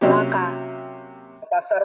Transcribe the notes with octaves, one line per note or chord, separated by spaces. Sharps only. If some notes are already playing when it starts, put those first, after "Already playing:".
C3 F#3 A#3 C#4 G4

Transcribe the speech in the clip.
belaka. pasar